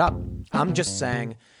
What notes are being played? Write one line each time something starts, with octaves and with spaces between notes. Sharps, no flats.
B1 F2 G#2
G#3 A3 C4
B2 D#3 E3 B3
G2
C3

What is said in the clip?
up. I'm just saying,